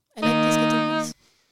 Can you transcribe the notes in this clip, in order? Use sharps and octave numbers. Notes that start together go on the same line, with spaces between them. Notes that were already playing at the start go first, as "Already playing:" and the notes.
D#3 A#3 D#4